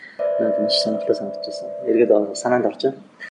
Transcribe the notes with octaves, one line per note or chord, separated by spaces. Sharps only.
B4 C5 D5 E5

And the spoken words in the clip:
Надад маш сонирхолтой санагдчихсан. Эргээд санаанд орж байна.